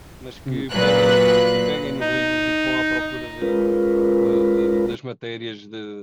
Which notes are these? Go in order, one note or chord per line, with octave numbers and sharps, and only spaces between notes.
A#2 F#3 B4 F#6
D#4
G#3 C#4 F4 A#4 B4